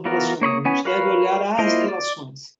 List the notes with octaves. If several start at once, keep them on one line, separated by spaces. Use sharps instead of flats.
E3 B3 F4 F#4 A#4
A#3 C#5 B5 D#6
B3 C#4 G#5
A#4 B4 C#5 F5 B5
A#3 E4 F4 C5 D#5
D5